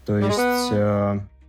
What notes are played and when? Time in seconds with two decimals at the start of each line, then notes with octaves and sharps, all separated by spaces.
0.21 G3
0.29 G#3
0.37 B3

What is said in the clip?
То есть а,